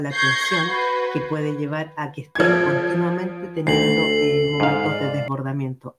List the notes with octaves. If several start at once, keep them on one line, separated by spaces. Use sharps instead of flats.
C#6 G6 G#6 A#6 C7
F#4 B4
F3 G#6
D2 A4 C7 F#7
G#2 F5
D5